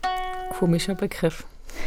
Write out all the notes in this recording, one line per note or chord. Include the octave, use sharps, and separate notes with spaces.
F#4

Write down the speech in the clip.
Komischer Begriff.